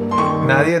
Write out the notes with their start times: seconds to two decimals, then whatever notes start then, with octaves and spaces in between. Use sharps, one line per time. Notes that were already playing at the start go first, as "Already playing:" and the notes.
Already playing: G2 A#3
0.11 C6
0.18 D#3 C#6